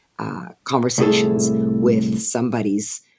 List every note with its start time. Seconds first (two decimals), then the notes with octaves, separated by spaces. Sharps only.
0.98 C2 A2 G#4 A4